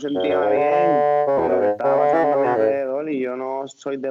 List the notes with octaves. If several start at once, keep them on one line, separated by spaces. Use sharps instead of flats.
F#2
F#2
G#2
D3
D3
C#3
E2
F#2
G#2
C#3
D3
E3
D3
C#3
B2
A2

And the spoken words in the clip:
sentía bien con lo que estaba pasando a mi alrededor y yo no soy de